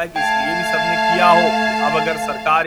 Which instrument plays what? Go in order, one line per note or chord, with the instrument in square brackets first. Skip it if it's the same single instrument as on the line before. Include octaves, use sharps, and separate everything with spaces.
[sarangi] A3 [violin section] F5 A5 [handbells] G5 [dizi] G#6